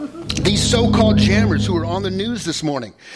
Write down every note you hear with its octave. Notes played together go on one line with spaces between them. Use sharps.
G#1 D2 G#3 A3 B3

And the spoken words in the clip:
These so called jammers who were on the news this morning,